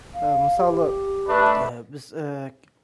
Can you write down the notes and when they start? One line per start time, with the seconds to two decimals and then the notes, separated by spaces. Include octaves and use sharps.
0.14 F5
0.59 G4
1.28 A3 D4 B4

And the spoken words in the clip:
ә, мысалы ә, біз ә,